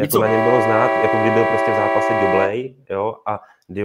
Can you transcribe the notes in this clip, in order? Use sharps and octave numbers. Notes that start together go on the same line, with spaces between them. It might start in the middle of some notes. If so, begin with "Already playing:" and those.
E4 G4 C#5